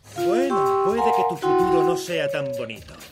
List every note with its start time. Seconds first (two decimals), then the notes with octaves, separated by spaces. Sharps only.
0.16 F4 F5
0.50 G4 G5 C6 C#6 E6
0.97 A#4 F5 F#5 G#5 A#5 C6
1.42 E4 F#4 F#5 G5 C6
2.12 C#5